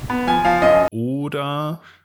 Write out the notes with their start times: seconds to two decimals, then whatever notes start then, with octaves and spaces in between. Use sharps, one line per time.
0.10 B3
0.27 F3 G#5
0.45 F3 F5
0.62 F#2 D#5